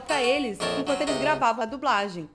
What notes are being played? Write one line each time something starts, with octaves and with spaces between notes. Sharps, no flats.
F#4 A4 F5 G5
F#4
A#1 F2 C4 A#4 C#5 A5
F#3 C4 C#4
C#2 C3 D#4 D#5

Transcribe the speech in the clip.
para eles enquanto eles gravavam a dublagem.